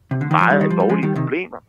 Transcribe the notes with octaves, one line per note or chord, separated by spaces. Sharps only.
C3
D3
D#3
F3
D#3 G3
D#3
F3
G3
F3 G#3
D#3 G3
C3 D#3